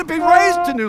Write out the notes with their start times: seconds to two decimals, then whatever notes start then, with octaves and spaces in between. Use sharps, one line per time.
0.20 F4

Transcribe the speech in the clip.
to be raised to new